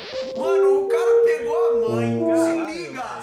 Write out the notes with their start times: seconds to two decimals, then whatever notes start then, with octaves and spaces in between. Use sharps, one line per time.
0.12 C5
0.44 G4
0.89 A#4
1.23 A#4
1.87 A#2
2.19 E4